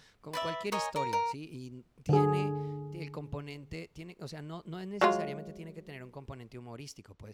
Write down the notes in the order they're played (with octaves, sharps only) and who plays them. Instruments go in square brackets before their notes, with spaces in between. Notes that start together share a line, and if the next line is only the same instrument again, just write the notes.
[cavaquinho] B4 D5 E5
A#4 C#5 D#5 G#5
A#4
A#4
[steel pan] D3 G#4
[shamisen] F#3 G#3 F4